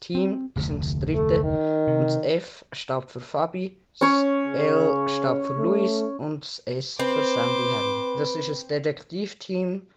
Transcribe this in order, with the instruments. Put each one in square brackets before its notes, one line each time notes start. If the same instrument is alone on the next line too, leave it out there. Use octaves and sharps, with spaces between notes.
[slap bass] C4
F1 D2
[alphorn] A3
D#3
[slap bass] C3
[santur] C#4 C#5
[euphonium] C#3
A3
[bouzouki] C4 [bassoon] B4 [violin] C5 D6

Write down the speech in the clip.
Team, das sind das dritte. Und das F steht für Fabi, das L steht für Luis und das S für Sandy Handy. Das ist ein Detektivteam.